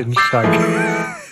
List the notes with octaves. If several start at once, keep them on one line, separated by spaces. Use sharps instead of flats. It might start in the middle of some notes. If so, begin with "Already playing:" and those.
D6 E6 G6 A6 C7
E3 F3 G#3 A3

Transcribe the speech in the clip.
in den Schrank.